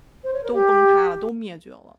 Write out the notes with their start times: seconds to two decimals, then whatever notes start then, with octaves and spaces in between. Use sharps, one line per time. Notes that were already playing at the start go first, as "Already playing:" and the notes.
0.24 C5
0.34 C#5
0.44 A#4
0.53 G4